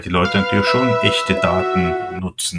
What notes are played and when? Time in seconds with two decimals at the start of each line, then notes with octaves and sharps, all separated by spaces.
0.25 B4 F5
0.67 E5
1.50 F#4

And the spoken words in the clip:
die Leute natürlich schon echte Daten nutzen.